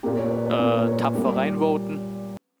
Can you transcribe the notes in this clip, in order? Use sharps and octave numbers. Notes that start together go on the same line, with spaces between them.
A#2 A#3 G4
A#4 C#5
B4 D5
B4 D5
A#2 A#3
A#4 C#5
A#2 G3 A#3 G4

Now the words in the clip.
äh, tapfer reinvoten.